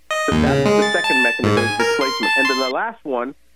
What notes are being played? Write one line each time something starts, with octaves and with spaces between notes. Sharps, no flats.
D#5
D#2
C#3
G#3
A6
A5
G#2
G#5
A#4
C6
A5
C6